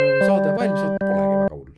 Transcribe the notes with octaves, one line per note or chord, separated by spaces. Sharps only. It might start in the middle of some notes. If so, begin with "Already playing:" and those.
Already playing: C5
G3
G3
G3